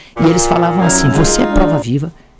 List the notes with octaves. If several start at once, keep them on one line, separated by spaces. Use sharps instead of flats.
A#2
F#2 D#4 E4 A#4
G#3 D#4 F4
D4